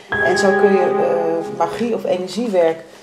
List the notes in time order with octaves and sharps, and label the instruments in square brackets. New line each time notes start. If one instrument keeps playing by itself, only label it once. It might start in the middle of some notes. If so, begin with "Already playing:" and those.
[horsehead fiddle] G#3 G4 [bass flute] G#4 [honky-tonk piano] G#6